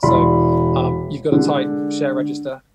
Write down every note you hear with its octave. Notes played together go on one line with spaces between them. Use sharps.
E1 E4 D5 B5 C6
D3 G#3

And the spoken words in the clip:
So um, you've got a tight share register.